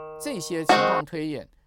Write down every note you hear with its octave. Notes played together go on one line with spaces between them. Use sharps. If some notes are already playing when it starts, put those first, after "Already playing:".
Already playing: D#3
D#3 G#3 C4 D#4 F#4